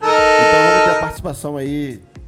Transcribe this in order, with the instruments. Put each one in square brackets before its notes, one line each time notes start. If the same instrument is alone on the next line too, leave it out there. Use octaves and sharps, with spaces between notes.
[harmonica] D#4 A4 A#4